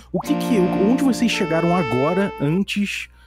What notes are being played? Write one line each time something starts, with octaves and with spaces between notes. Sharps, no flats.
F3 A#3 D4
A4